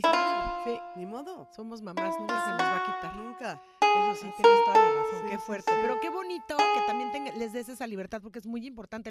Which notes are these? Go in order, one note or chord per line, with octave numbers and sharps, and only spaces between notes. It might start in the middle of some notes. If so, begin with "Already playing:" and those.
E4
F4
E4
F4
F#4
G#4
A#4
A4
A4
G#4